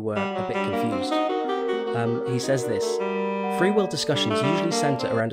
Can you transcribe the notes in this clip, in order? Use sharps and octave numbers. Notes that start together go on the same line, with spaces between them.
G3 F#5
F#3 F#4
F#4
G3 D4
A#3 D4
F#4
C4
F#5
D#4 F#5
F#4 A#4
C4 G4
A#4
A3 F#4
F#4 A#4
A#4
G4
C4
F#4 G4
D#4 F#4
D4 A#4
A#4
A3 F#4
G3 A#4
A#4
A#4
F#5
A#3
D5
A4
A4
G3 D4
A3 D4
G3 D4
A4
A#3 A5
D5
C4 G4